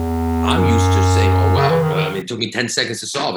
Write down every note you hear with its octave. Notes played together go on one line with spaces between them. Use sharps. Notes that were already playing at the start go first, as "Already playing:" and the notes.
Already playing: E2
F#2
C#3
E3
D#3
D#3